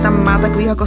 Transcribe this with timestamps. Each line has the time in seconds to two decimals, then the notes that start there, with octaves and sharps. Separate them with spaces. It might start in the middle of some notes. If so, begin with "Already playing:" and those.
Already playing: B2 E3 D4
0.12 A3
0.37 G#4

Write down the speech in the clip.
tam má takový jako